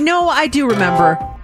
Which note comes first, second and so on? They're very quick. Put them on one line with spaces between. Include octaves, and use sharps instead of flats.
C3 F3 E4 C4